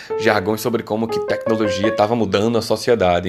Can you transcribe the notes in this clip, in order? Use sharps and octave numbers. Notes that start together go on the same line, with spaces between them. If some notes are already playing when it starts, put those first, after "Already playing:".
A4
G#4
C5
C#5
C5
C#5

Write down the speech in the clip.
jargões sobre como que tecnologia estava mudando a sociedade.